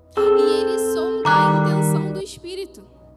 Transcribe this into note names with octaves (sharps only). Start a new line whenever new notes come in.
C4 G#4 A4 E6
D#3 G3 A#5 D6 F#6